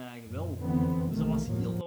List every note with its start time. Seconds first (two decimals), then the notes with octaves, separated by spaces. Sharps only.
0.24 F#2 A#2
0.60 F#1 F2 D3 E3 B3 C4
1.11 B1 C3 D#3 E3 A3 A#3
1.47 G1 D#2 A2 F3 F#3